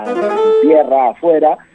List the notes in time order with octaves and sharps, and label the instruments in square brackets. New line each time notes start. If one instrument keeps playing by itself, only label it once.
[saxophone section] B3
F4
G#3
G#4
A4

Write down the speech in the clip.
en tierra afuera